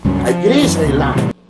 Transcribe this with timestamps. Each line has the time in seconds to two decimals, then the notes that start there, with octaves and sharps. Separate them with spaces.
0.05 C#2 G2 F#3 C#4
0.26 F3
0.63 F#2 E3
0.84 C#2 B2
1.15 A2 C3 E3 G3